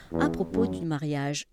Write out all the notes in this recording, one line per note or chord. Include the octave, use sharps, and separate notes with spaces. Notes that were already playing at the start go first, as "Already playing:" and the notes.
E2
F#2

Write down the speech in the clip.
à propos du mariage.